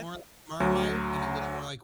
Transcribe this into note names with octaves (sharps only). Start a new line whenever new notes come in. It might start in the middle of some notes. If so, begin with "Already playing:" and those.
D2 F#3